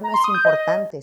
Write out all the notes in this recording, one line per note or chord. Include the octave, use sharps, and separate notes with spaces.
A#5
C6
D#6
G6
D#5